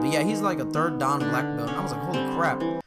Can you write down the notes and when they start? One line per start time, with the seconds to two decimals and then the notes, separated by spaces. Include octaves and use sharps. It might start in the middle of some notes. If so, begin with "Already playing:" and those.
Already playing: G#3 B3 D#4
0.29 D#3
0.75 B3
1.20 D3 D4
1.67 D3 C#4
2.14 G3 C4
2.60 E3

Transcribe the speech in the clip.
But yeah, he's like a third dan black belt, and I was like, holy crap.